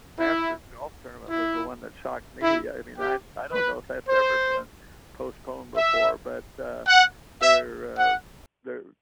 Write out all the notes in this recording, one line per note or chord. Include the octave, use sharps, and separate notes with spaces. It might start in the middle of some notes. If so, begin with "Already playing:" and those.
E4
E4
E4
G4
B4
C5
E5
F#5
E5
F#5